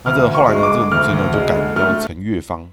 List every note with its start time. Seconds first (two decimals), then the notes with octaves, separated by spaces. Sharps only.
0.06 D2 F6
0.28 D2
0.35 C#6
0.49 G#3
0.63 D6
0.70 D3
0.92 D2 F6
1.13 D2
1.34 G#3
1.55 D3
1.76 A3 F6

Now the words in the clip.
那这个后来呢，这个女生呢就改名叫做陈月芳。